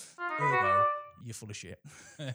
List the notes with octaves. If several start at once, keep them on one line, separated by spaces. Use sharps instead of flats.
F4
D#4
B4
F#4
D5